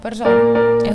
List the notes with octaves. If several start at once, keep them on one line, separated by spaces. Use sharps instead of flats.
A#2 A#4 D5
A#2 A#4 D5